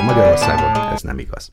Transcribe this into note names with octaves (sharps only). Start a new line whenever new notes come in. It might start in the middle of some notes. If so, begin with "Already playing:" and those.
Already playing: G3 G#5
D3
B3
A2 A5
A2
G#3